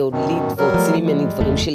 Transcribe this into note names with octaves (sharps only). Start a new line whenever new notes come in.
F#2 B2 D#3
F#3 G3 A#4
F3 A3
G3 G#3
F#1 E2 A3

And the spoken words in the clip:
הוליד והוציא ממני דברים של